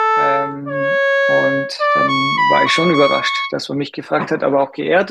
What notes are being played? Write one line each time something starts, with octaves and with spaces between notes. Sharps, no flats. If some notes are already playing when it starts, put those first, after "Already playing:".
Already playing: A4
C#5
D5
C#6
B5
C#6
C#6
C#6